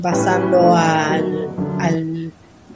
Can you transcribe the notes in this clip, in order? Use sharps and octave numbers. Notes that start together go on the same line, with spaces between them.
A2 G3 C#4 G4 B4
B2 A3 D4 A4
F#3 B3 F#4 B4
F#2 D3 F#3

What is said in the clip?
pasando al, al,